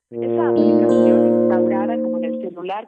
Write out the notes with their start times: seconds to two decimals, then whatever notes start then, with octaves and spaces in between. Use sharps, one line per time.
0.13 A#2
0.56 A3 D#4
0.89 A#3 D#4 C5